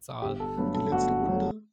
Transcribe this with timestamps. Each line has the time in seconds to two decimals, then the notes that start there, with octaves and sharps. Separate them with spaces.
0.22 G1 G4
0.40 A4
0.58 G2 F#3 A3 B4
0.74 A4
0.92 G1 F#4
1.28 F#3 A3